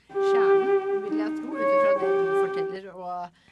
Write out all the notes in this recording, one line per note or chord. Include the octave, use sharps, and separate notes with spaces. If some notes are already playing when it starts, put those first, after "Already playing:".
G4
D#4
C#5
G4